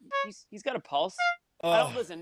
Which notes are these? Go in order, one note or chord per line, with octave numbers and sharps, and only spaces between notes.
C#5
F5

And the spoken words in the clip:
he's he's got a pulse. I don't Oh, listen.